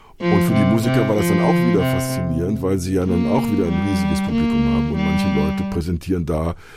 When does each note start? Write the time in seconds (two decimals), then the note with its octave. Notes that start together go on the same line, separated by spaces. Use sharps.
0.21 F3
0.52 C3
0.84 C3
1.16 F3
1.79 C3
3.05 A#3
3.69 G3
4.32 A#3
4.96 G3